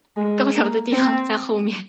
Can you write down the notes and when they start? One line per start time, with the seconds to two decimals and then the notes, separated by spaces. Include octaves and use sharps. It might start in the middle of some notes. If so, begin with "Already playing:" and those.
0.17 G#3
0.55 A#3
0.92 C4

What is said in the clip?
高潮的地方在后面。